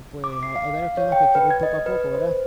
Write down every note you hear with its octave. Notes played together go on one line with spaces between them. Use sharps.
D6
C7
F5
F5
C#5
G5
B4
G#6
D#5
B4
B4
C5